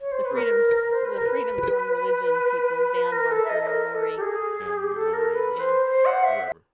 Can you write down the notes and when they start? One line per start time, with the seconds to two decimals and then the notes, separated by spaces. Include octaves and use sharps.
0.01 C#5
0.12 C5
0.25 B4
0.37 A#4
0.92 C5
1.04 B4
1.16 A#4
1.26 B4
3.12 A#4
3.31 A4
3.45 E5
3.49 D#5
3.67 A#4
3.95 A4
4.17 G4
4.21 G#4
4.77 G4
4.95 A4
5.13 A#4
5.32 B4
5.60 C5
5.86 C5
6.06 F#5
6.24 E5